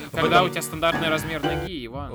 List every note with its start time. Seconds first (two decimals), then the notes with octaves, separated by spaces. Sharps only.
0.22 D3 F#3 A#3 D6
0.92 C#2 G#2 D3 G#6
1.43 D3 E3 F4 G5 F#7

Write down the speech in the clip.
Когда этом... у тебя стандартный размер ноги, Иван.